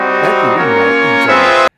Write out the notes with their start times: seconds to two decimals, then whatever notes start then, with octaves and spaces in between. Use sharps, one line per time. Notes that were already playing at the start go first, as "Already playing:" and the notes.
Already playing: G3 C4 D#4 F#4
0.57 A#3 C#4 F4 A#4 C#5
1.28 C4 F4 G#4 B4 E5